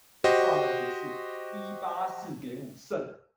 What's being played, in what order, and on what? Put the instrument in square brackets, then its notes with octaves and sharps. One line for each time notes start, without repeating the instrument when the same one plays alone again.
[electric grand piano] F#4 G4 C5 D#5